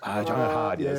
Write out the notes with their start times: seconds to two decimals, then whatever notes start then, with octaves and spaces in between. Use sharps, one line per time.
0.12 G#2
0.23 E3
0.34 D#3